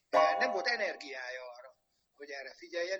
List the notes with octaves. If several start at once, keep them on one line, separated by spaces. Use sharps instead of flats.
C5 D#5 F5 G5 B5 C#6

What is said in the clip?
nem volt energiája arra, hogy erre figyeljen,